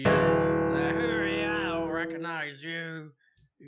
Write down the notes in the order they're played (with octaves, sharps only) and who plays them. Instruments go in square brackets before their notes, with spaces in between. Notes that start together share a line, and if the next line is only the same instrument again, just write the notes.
[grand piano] D1 [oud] E3 G#3